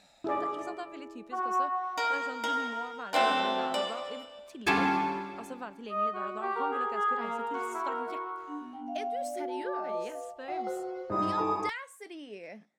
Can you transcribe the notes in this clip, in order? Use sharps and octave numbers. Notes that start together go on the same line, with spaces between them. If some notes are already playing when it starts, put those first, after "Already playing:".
E4 G#4 D5
F#4
A#4
A#4
F#3 A3 C4 D4
D5
G3 C#4 D4 F4 A4 G#5
D#5
F#4
G4
A#4
G#4
G#4
A#3
A#4
F#4
E4
A#4
F#4
D4
B3
G5
F5
F5
D5
F#4
A5
D6
D#5
B4
F5
F#4 F#5
C5
G#2 G3 E4 D#6
D#4 A4 G#5 A5 B5 C#6